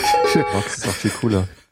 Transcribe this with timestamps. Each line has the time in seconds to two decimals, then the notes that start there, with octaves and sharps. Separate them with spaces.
0.04 G#5
0.14 B4
0.24 G#4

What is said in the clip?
Vox ist auch viel cooler.